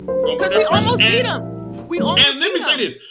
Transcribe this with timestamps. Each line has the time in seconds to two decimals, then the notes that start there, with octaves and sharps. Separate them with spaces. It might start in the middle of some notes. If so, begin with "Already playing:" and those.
Already playing: D2 C#3 F#3
0.08 C5
0.23 B4
0.40 C#5
0.55 D#5
0.71 C2 A#2 F3 E5
1.97 G2 D#3 G#3 C#5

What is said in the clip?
Because we almost and, beat them. We almost And let me say this: